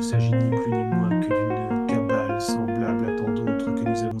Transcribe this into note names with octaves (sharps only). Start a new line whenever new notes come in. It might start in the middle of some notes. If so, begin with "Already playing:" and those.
Already playing: A#3
A#2
C4
A#4
F#4
F3
D#4
C5
F#4
A#3
C#4
C5
F4
A#3
F4
A#3
G#4
A#3
C#4
A#3
F4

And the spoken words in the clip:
s'agit ni plus ni moins que d'une cabale semblable à tant d'autres que nous avons